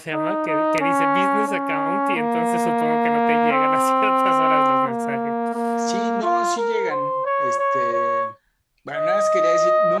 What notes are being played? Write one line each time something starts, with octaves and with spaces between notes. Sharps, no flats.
D#4
D#4
C#4
C#4
A#3
C4
A#3
A#3
F4
A#4
C5
C#5
C#5
C#5
D#5